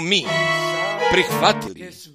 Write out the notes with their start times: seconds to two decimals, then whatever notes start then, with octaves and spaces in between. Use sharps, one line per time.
0.24 D#3 F4 E5 B5 C#6 B6
0.98 A#4 B4 G#5 B5
1.28 D3 A3 A#3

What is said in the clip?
mi? Prihvatili,